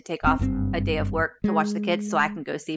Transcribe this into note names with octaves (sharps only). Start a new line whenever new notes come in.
F1 C4
F#1 G2 C3 C4
G#3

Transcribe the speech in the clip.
take off a day of work to watch the kids so I can go see